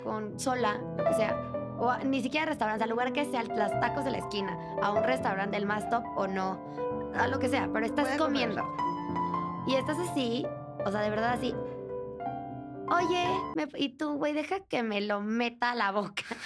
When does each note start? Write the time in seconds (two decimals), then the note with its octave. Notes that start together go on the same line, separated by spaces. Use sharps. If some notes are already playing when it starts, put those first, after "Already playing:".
Already playing: C3 B4
0.08 F1
0.32 E2
0.48 C5
0.57 F1 B4
0.81 E3
0.99 D5
1.06 E2 E5
1.30 E1 D5
1.54 E1 D5
1.78 A3 E5
2.03 E1
2.27 E1
2.52 E1
2.77 B3
3.00 B3
3.24 G3
3.50 G3 F5
3.60 E5
3.72 C2 F5
3.86 A5
3.98 G3
4.22 G3 C6
4.37 A5
4.41 B5
4.47 E3
4.58 A5
4.71 G3
4.78 D5
4.96 F2 E5
5.20 F2
5.44 G3
5.68 D2
5.81 F5
5.86 G5
5.92 D2
6.05 B5
6.18 D2
6.23 G5
6.41 D3 C5
6.66 D3
6.78 B4
6.90 D2
7.15 G2 B4
7.39 B3
7.64 G1
7.87 B3 C5
8.05 D5
8.12 B3 B4
8.24 C5
8.37 E3
8.42 D5
8.60 D3 C6
8.79 B5
8.86 F3
8.97 A5
9.09 F2
9.16 B5
9.34 D3 C6
9.58 F1
9.70 C6
9.79 B5
9.83 F1 A5
9.95 B5
10.07 D3 F5
10.32 D3
10.44 D5
10.56 D3
10.80 E1 D5
11.05 D2
11.16 C5
11.28 D2
11.52 C3 B4
11.77 G3
11.89 B4
12.02 D2
12.20 F5
12.26 C3 G5
12.50 C3
12.74 G3
12.88 C6
12.99 D2 B5
13.23 D2 B5
13.36 C6